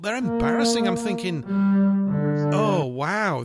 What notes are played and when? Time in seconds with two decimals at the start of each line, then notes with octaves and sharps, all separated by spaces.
0.24 A#3
1.46 G3
2.08 D3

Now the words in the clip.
They're embarrassing. I'm thinking, oh, wow.